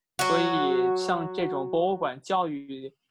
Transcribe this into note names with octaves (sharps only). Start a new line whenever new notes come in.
F#3 F#4